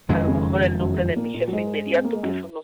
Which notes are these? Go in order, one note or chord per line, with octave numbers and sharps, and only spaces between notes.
F#1 F2 D#3 G#3 C#4
D#4
C#3 C#4
F#2 F#3
F3
A#2 A#3
A#2 A#3
F#3
G#2 G#3
C#4
C4
A#3
G#3
F#2 F#3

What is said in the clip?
a lo mejor el nombre de mi jefe inmediato, que eso no